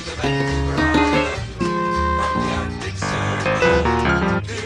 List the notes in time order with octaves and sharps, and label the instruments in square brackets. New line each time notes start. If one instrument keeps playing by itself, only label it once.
[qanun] C#3 A#5
C#5
D#4
D4 G#4
C5 C#5 E5 C6
[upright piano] F3 G#3 E7 [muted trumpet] C5
[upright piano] A#1
[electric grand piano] G1
G#1 C5 D#7
C2 F3 B4 E7
A#2 F#4 A#5
C#2 F3 F6
F2 F3 G3